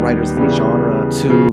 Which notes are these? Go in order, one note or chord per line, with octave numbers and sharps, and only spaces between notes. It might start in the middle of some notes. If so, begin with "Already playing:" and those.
Already playing: D#2 D#3 G3 B3
C#3 E3 G3 B3
C#3 F3